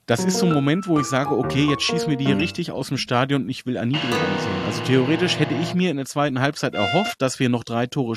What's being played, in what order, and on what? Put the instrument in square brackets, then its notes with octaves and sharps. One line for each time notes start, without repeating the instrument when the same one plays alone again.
[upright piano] F#3
A#3
E6
D6
G#5
D#2
C#6
A#3
G2
E7
[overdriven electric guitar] A#2 E3
[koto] D#3 B3
[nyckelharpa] F5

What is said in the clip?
Das ist so ein Moment, wo ich sage, okay, jetzt schießen wir die hier richtig aus dem Stadion und ich will Erniedrigung sehen. Also theoretisch hätte ich mir in der zweiten Halbzeit erhofft, dass wir noch drei Tore